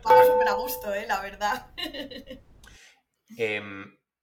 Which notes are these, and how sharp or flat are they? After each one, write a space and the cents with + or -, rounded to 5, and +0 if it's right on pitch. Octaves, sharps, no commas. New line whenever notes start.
B4 +25 A5 +10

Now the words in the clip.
pago súper a gusto, ¿eh? La verdad. Em,